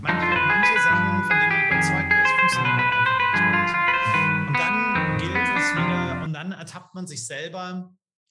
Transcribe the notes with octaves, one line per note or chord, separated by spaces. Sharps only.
F2 D3 F3 D#4
F4
C5
B4
G#4
B4
B4
G2 F3
G#4
G4
F2 D#3 G#4
G#4
C5
C5
B1 B2 C5
B4
B4
B4
C5
B4
G2 D3 F3 G#4
F4
F4
B4
C5
G2 D#3 B4
B3
F2 D#3 C4
B3
D4
F2 C3 F3